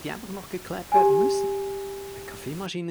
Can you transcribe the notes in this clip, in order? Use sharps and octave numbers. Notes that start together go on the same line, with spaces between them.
G4 G#5